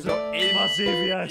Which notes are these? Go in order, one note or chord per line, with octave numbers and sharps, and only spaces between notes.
A3 D5
B6 F#7
F4 B4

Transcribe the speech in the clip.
zo één... Maar zeven jaar